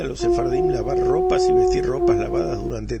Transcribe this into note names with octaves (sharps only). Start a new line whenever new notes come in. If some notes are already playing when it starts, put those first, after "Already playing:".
F4
F#4
F#4
F4
F4